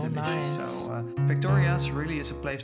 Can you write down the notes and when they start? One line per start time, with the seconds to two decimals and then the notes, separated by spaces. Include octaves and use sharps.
0.25 C4 F4
1.17 C#3
1.48 C#2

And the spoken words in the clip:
delicious. nice. So uh, Victoria's really is a place